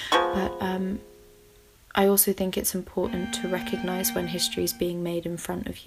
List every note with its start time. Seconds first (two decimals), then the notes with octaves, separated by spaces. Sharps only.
0.12 F3 G#3 B3 C#6
3.04 A#3 G5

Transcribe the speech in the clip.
But um, I also think it's important to recognize when history is being made in front of